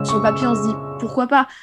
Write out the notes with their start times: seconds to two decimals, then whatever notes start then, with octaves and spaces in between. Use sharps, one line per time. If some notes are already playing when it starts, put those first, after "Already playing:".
Already playing: C#3 G#3 C#4 E6
0.09 C#6
0.25 E6
0.42 E6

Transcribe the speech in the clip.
Sur le papier, on se dit pourquoi pas?